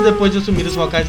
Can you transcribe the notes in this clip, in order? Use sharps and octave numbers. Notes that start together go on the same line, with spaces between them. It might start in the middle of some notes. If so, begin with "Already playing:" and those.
Already playing: G#4
F#4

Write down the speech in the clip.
depois de assumir os vocais